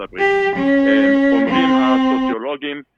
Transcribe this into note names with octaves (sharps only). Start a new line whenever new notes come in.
G4
C#4
C4